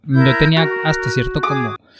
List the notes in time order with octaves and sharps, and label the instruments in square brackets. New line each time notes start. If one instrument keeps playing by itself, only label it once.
[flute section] E4 A#4 G6
[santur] F#4 [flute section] A#4
[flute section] G#4 [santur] D6 D#6